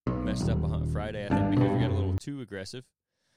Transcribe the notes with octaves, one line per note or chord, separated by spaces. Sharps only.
B1
D#1
G#1 G2 D4
G2 B2
F#2